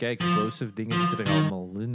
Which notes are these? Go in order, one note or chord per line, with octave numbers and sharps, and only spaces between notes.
F3
F3
D#3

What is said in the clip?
Hè. Explosive dingen zitten er allemaal in.